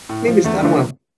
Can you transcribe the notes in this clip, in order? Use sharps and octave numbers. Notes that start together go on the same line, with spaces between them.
A2
F3
E2 A3
G3
D3 F3 A3 A#3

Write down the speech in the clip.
maybe I don't want